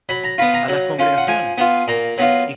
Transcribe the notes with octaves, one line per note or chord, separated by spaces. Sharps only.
F#3 B5
A#5
B3 F4 B5
A#5
F#3
C#4 F4
F#5
F3 G#5
B3 F4
A#2 A#5
F#3 B3 F4